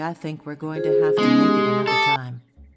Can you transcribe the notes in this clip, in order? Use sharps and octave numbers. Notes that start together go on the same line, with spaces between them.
F4 G#4 C5
G#3 B3 C#4 D#4
G4
A4 D6